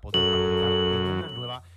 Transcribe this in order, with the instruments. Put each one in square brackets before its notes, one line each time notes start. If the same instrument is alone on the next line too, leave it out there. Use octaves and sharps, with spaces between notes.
[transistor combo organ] F#2 [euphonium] A4 [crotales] F#7